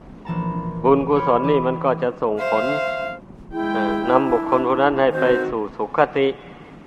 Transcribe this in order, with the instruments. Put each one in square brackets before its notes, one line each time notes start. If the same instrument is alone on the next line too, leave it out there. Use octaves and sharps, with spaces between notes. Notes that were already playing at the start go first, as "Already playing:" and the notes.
[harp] A#1 E3 A5 A#5
F4 G4 C#5 B5
E3 E4 D6 D#7
[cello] C5 [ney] E5 [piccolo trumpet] F5
[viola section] G#3 G5 [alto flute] E4
[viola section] D4
[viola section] D#3 C4 F#4 [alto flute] C5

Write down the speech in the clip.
บุญกุศลนี่มันก็จะส่งผลนำบุคคลผู้นั้นให้ไปสู่สุขติ